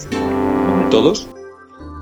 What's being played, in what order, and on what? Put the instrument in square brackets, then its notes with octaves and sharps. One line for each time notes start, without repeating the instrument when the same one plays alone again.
[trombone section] E2 G2 D4 [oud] C4 F#4 A4